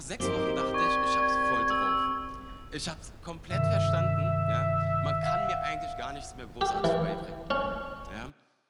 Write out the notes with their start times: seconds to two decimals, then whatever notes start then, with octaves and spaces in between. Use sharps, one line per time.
0.20 C4 D#4 G4 A#4 C5 D6 G7
0.74 D5 C#6 G#6
1.70 E6
3.51 G2 C3 D#3 E5
5.23 F5 F#5
6.61 G4
6.84 E3
7.50 C#4